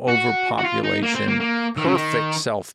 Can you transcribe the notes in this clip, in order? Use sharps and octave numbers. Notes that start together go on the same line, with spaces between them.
F#4
F#4
F4
D#4
A#3
C4
A#3
A#3
D#3
C#3
D#3